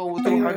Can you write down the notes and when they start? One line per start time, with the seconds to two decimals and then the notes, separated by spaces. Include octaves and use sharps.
0.18 B3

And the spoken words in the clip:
وتروح أيوة. على